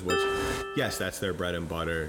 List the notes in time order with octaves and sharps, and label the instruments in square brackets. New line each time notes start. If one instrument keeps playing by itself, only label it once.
[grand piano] G4 [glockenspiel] E6 A6 E7 G7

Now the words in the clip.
Which, yes, that's their bread and butter.